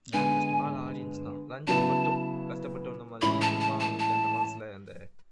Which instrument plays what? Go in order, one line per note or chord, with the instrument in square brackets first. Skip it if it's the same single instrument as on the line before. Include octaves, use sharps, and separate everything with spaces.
[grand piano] D3 G#3 B3 [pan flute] G#5
[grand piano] C#3 F#3 B3 E4 [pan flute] A5
[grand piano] A2 E3 G#3 C#4 E4 [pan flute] B5
[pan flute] A5
A5
A5
A5